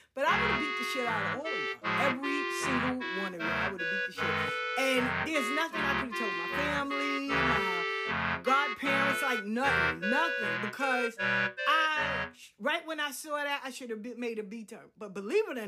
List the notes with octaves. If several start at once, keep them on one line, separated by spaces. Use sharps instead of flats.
D2 C#3 F#3 A3 F#4 G#4
G#2 E3 G#3
G4 A4
A2 F3 G#3 F#4 G#4
F4 G4
F2 C#3 E3 G#3
E4 F#4
E2 C#3 F#3 A3 A#4 C5
B4 C#5
F#2 D#3 G#3 A4 B4
F2 C3 D#3 F#3
F#4 G#4
D2 C#3 F#3 A3 F4 G4
F4 G4
D#2 D#3 F#3
F#4 G#4
D2 C#3 E3 G4 A4
F2 C#3 F3 A3
F#4 G#4
A#2 F#3 A3 A4 B4
E2 C3 E3 A#4 C5
B4 C#5
B2 G#3
A#4 C5
B2 G3 B4 C#5
C5 D5
E2 C#3 F#3 C#5 D#5